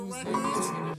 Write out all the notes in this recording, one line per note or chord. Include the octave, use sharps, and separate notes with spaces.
D2 C#3 F#3 A3
B5 C#6
C6 D6
D#2 C#3 F#3 A3